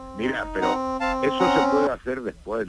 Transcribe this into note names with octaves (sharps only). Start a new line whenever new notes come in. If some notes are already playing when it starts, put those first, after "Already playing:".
Already playing: C4
D#4
C4 F#5 A#5
C4 F5 A5
C#4 F#5 A#5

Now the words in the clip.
mira, pero eso se puede hacer después.